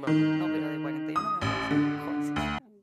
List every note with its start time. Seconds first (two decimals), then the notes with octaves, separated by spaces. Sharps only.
0.07 D#3
1.16 D#6
1.42 A1
1.71 D3
2.36 D2